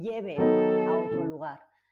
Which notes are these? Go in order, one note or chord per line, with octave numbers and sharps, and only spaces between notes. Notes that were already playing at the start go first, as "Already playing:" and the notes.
D#3 F#3 B3 D#4 A4
C#3 E3